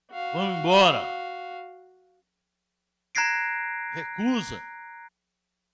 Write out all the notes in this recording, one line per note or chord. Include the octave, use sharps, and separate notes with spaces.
F#4 F5
A#5 F#6 G#6 A#6 C7 D7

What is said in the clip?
Vão embora. Recusa.